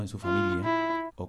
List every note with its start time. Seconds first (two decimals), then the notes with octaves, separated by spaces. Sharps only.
0.24 F4
0.64 E4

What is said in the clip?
en su familia o